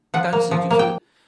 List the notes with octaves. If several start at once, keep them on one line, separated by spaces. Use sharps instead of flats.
F3 F#5
A#3
F3
A#3
G5